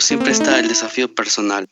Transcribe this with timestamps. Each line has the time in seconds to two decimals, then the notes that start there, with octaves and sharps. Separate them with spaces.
0.10 A#3
0.20 C4
0.30 A3
0.41 D#4
0.51 E4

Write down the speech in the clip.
siempre está el desafío personal,